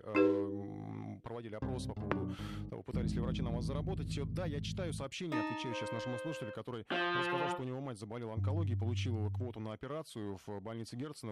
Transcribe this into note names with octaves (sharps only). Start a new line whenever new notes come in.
D#4 G4 B4
B1 G2 C3
D2 G#2
F#2 B2 F#3 D4
G1 G#2
G#1 E2 G#2
D#4 A5
C5
F3
G2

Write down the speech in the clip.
Э, проводили опрос по поводу того, пытались ли врачи на вас заработать. Да, я читаю сообщение, отвечаю сейчас нашему слушателю, который рассказал, что у него мать заболела онкологией, получила квоту на операцию в больнице Герцена.